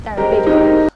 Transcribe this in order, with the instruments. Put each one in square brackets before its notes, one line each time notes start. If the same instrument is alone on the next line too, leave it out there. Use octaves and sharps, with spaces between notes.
[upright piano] G#3 C4 G4 A#4
[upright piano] G#3 C4 G4 A#4 [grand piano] D#4